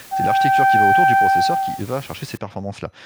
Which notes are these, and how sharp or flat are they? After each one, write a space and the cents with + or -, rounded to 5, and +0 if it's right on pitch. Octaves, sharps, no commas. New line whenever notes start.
G5 -15